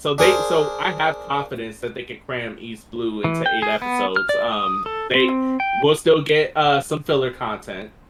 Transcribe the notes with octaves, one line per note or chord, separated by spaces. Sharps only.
D4 G#4 A#4 C5
E3
G5
G#4
B3
F6
D5
D#6
A4
C4
G5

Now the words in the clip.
So they. So I have confidence that they can cram East Blue into eight episodes. Um, they will still get uh some filler content.